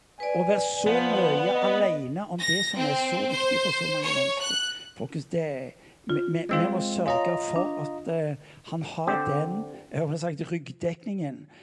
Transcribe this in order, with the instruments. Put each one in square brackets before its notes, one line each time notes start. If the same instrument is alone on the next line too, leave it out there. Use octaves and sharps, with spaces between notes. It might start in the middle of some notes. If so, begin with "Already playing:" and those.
[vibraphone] B4 D5 [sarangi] G#5
[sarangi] F3 [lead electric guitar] B3
[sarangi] D#5
[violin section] A#6
C4
C5
C#5
F#6
[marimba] F4
[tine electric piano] G#3 C4 F4 [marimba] D#5 E6
[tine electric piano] F4 D#5 A#5 [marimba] C#5 F5 G#5
[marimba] D4
[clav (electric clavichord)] D3 C4 G4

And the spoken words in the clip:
å være så mye alene om det som er så viktig for så mange mennesker. Folkens, det, vi, vi, må sørge for at uh, han har den sagt, ryggdekningen,